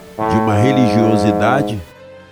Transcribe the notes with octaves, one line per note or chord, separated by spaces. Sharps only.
A2
G#2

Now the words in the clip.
de uma religiosidade